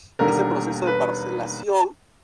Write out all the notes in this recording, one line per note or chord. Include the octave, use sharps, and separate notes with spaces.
E1 D#2 D3 G3 A#3 A#4
B4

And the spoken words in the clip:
ese proceso de parcelación